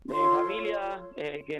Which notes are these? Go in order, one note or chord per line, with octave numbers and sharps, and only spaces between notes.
F4 A4 C#5 C6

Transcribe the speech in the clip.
de mi familia, eh, que